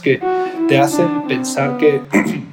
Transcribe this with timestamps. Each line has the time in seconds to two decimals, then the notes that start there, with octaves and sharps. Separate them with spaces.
0.22 F#4
0.57 E4
0.92 D4
1.26 C4
1.61 B3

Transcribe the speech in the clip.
que te hacen pensar que